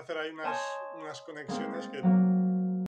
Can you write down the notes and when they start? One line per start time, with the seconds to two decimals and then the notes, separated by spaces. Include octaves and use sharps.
0.44 C#5 D#5 G#5 A5 C6 G6
1.48 G#3 A#3 C4
1.74 A6
2.03 F#3 A#3